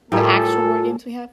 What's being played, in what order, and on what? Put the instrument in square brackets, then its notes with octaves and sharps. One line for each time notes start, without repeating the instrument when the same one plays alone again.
[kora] A2 G3 [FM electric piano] E4 A#4 G#5 [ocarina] F4 [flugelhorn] A4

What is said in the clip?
the actual board games we have.